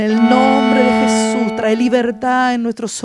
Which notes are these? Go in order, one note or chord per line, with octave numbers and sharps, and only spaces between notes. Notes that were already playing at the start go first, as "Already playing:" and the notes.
A3 F#5